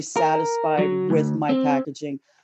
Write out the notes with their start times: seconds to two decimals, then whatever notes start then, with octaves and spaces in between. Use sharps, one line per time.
0.17 A#4
0.79 F#3
1.10 D2
1.49 C4